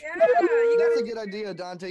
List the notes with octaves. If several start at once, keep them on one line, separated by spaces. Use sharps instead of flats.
E5
B4
F5
F4
A#4